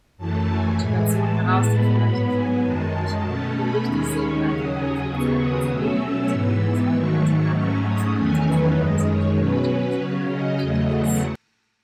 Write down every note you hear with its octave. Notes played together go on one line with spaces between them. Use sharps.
F#2 E3 A3 A5
G#5
A2 E3 G#3
A5
A2 G#3 B3 A5
B5
G#2 F#3 B3 B5
G#5
F#2 D#3 G#3 A5
B2 A3 C#4
B5
D#2 D#3 G#3 C#4
C#6
D#2 C#3 F#3 C#4 D#6
D#2 C#3 F#3 B3 C#6
D#6
B2 F#3 A3 C#4 E6
G#2 E3 B3
E6
G#2 D#3 F#3 A3 C#6
G#2 F#3 A3 C#4 C#6
D#6
E2 D#3 F#3 A3 C#4 G#5
B4
F#2 D#3 G#3 D#5
C#5
B2 F#3 C#4 B4
C#3 F#3 C#4 C#5
D#5
E2 C#3 F#3 A3
F#5